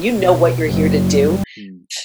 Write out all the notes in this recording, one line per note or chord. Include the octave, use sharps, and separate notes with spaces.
B2
F#1
G3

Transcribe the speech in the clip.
you know what you're here to do mm.